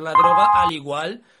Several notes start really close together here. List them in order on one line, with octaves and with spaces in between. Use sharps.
C6 D#6 G#5